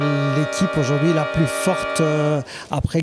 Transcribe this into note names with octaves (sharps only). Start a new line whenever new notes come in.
C#4 G4 A#4 D5 D#5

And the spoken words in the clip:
l'équipe aujourd'hui la plus forte après